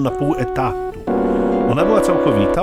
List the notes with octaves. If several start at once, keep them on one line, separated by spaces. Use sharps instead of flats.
F#4
G3 A#3 B3 C#4 F4 F#4
C#4 D#4 F4 B4 C#5 D5